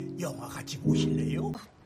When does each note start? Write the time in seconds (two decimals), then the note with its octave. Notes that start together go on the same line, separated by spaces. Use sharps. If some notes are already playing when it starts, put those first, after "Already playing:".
Already playing: C#3 F#3 C#4 E4
0.85 D#2 D#3 G#3 B3 D#4